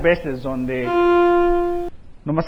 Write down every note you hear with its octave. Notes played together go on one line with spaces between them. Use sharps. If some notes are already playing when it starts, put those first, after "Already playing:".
F4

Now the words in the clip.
veces donde nomás